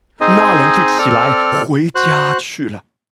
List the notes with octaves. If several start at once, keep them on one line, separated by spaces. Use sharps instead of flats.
C4 D#4 G#4 C5 D#5 G#5
C4 A4 D5 F6
F#4 C5 F#6